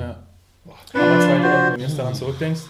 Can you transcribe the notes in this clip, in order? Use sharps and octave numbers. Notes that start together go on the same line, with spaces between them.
F3 D4 F4 B4
F#4 C5